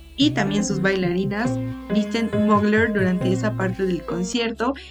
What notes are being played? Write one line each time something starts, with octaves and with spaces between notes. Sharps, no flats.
A#2
C3
D3
D#3 D4
F3 C4
D3
D#3
D3
C3
A#2 C4
G#3
G#2 G#3
G2
F2
G#2
A#2 C4
A#3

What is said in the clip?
y también sus bailarinas visten muggler durante esa parte del concierto